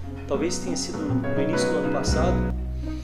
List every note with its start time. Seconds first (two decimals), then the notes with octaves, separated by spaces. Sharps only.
0.03 C#3
0.34 F#3 B3
0.63 C#3
0.94 F#3 B3
1.23 C#3 C#5
1.53 F#3 B3 B4
1.83 C#3
2.13 F#3 B3